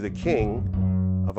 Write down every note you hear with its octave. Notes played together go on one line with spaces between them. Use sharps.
F#2
A#2
G#2
F#2
F#2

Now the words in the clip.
the king of